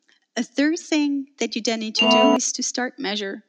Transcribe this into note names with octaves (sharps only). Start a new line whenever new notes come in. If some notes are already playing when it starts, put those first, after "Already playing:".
A3 B3 F7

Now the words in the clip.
A third thing that you then need to do is to start measure.